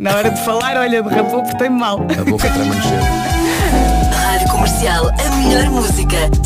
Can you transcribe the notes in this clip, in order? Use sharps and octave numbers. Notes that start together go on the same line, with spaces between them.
F#2 C#3 F3 A#3 F5 G5
F5 G5
B2 F#3 A#3 D#4 G#4 F#5 G#5
G#5 A#5
F2 D3 F3 G#3 G5 A5
F5 G5
C2 C3 E3 G3 F#5 G#5
F5 G5
A5
G#5
G5
D#3 F#3 A3 C4 E5 F#5
F#5 G#5
G#2 D#3 F#3 A3 F5 G5
G#5
A5
F#5 G#5
D3 F3 A3 D4 G4 G5 A5
G5 A5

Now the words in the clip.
Na hora de falar, olha, derrapou, portei-me mal. A boca trama no cheiro. Rádio Comercial, a melhor música,